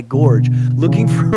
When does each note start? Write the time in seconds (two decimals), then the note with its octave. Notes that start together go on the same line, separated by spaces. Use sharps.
0.14 B2 D3
0.88 C#3 E3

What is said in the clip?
gorge. Looking for